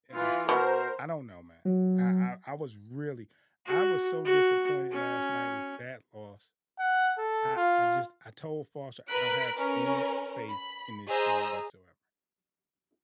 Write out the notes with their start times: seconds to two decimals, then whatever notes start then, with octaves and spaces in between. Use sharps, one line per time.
0.14 E3 F4
0.49 B2 A#4 C5
1.65 F#3
3.66 F#4
4.25 F#4
4.91 C#4
6.79 F#5
7.18 A4
7.57 F4
9.09 A#4 B4 B5 F#6 B6 D7
9.55 C#4 A#4 B4
10.49 B5
11.08 G#4 C5 D#5 A#5 D#6 E6